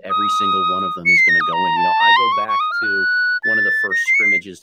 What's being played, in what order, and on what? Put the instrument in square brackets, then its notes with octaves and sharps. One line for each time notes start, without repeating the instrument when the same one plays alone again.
[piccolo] D#6
C#7
C7
A#6
D#6
A#5
A5
A#5
C6
C#6
C#6
D#6
F6
F#6
A6
A#6
C7
C#7
C7